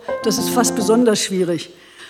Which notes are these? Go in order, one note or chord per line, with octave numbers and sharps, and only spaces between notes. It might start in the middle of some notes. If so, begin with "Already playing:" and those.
C5
C4
F3
C4
C4
F3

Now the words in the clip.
das ist fast besonders schwierig.